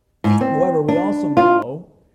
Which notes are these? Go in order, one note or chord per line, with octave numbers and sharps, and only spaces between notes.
G#2
C4
D4
F4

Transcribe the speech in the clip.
However, we also know